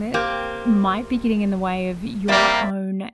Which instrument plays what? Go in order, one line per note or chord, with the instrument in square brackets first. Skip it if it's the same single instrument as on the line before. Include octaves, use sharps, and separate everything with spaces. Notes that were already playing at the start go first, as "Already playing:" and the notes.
[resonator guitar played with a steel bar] A#3 C4 G4
[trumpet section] G3 A#3 [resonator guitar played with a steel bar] C4 D5 E5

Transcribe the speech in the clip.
that might be getting in the way of your own